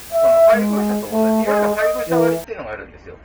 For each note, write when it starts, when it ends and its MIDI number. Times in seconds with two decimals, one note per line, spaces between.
0.13 0.51 76
0.55 0.99 56
1.12 1.42 57
1.45 1.72 56
1.76 2.02 75
2.09 2.37 52